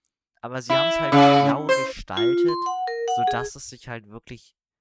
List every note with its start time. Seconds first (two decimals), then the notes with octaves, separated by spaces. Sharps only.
0.70 E4
1.12 C#3
1.69 C5
2.17 F4
2.49 C6
2.66 F#5
2.87 A#4
3.08 F#5
3.27 G#4